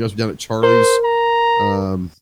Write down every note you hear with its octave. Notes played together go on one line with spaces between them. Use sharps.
A#4 C5
A#5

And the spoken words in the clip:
guys were down at Charlie's. Um,